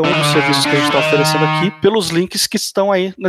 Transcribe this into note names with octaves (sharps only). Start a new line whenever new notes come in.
D3
D#3
D3
C#3
D3
D3
D#3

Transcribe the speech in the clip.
um dos serviços que a gente está oferecendo aqui, pelos links que estão aí na